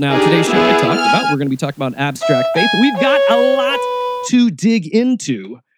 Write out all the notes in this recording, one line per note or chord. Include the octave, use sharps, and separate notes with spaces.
D4 D#4 G4 G#4 A#4
B3 E4 G#4
G#5 F6
E5
G#5
C#5
B4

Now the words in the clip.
Now, today's show I talked about, we're going to be talking about abstract faith, we've got a lot to dig into.